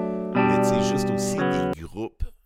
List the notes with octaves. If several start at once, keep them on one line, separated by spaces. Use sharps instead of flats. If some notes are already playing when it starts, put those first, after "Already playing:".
Already playing: F#3 A3 D4
B2 G3 D4
C#3 F#3 B3